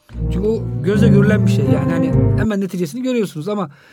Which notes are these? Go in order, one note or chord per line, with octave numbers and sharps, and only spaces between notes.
A#1 D#3
B2
F2 C#3 G3 A3 C4
A#2 G3 A3
A2 C3 F3 F#3 C4
G#1 C3 A3 A#3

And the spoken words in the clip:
çünkü o gözle görülen bir şey yani hani hemen neticesini görüyorsunuz ama